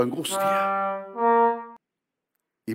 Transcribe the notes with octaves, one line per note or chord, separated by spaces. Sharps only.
G3
A#3